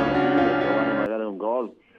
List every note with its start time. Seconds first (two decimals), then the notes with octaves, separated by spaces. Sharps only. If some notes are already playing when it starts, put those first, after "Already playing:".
Already playing: C#2 C#3 F#3 C#4 D4 F4
0.14 D4 F#4
0.38 C#4 F4
0.61 C#4 F4